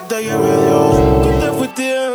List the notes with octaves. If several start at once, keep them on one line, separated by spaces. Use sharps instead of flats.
F#2 A2 D3